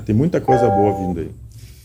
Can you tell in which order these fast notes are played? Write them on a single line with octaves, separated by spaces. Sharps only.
G5 D5 B4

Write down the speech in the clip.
Tem muita coisa boa vindo aí.